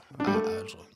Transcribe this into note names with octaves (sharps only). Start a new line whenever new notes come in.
D4
G3
A3